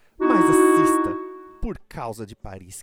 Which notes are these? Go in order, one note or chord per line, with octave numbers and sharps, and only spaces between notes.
D#4 E4 F#4